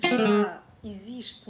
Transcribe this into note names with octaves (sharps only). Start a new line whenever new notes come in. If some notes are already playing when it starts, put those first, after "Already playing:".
F4
B3
A3
G#3